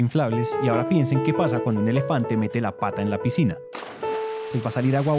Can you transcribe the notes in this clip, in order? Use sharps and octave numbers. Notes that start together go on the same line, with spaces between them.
A4
G#4
E4
A4
B4
A4
B4
C#5
C#5
A4
B4
B4
A4
A4
B4
A4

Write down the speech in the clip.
inflables, y ahora piensen qué pasa cuando un elefante mete la pata en la piscina pues va a salir agua